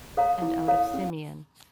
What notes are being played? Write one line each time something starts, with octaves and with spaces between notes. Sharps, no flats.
A4 C#5 F5 A#5
E4
A4 C#5 F5 A#5
C#4